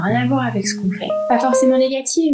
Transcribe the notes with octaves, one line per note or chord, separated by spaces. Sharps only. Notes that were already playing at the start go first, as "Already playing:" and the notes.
B2
G#3
D#5
C5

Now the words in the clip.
rien à voir avec ce qu'on fait. Pas forcément négatives,